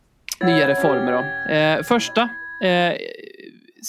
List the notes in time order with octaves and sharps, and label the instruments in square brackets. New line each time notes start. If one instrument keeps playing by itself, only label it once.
[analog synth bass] E1 [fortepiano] E4 [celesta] C#5 F#5 E6 [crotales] G#6 A6
[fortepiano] C#4 G4
[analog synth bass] E4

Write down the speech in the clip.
nya reformer. Då. Eh, första, eh,